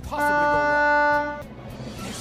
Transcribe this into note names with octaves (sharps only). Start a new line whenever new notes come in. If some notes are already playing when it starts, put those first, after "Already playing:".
D4